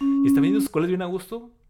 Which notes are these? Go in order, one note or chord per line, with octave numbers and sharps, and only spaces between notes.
C#4